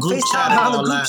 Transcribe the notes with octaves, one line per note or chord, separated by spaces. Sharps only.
C6
B5
G5
A5
B5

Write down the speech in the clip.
group FaceTiming chat and on the group that.